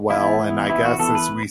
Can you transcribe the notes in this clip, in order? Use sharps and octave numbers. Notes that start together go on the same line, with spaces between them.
E3 B3 E4
E3 B3
E3 B3 E4
F#4
E3 B3 A4
B4